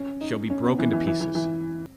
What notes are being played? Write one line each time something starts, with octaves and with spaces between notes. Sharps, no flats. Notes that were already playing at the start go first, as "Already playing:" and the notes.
Already playing: C#4
D#4
C#4
B3
E3
E3
E3
E3
E3